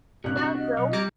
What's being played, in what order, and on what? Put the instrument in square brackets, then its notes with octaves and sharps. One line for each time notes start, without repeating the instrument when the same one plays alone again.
[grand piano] C2 F#6 [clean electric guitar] G2 [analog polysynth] A#2
[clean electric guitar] D4 [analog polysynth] F#4
[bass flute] D#5
[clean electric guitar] B1
[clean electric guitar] G3 [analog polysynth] A#5 D6 G#6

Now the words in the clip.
em razão